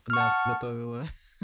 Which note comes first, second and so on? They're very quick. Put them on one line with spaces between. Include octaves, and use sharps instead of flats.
F6 C#6 F#5 A5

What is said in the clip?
для нас подготовила,